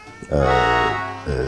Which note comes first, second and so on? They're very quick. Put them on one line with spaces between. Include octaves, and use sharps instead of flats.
G#4 F#5 F#4 E5 A#5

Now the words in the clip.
呃呃